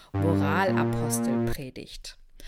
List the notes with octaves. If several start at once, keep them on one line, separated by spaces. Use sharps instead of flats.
G2
A#2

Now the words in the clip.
Moralapostelpredigt.